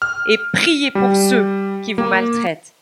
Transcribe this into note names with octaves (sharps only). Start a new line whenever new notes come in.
F6
G3
A#3